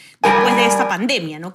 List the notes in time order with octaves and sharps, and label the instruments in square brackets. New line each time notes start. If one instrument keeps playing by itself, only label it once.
[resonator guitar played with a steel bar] G3 A#4 G#5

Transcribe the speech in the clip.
después de esta pandemia, ¿no?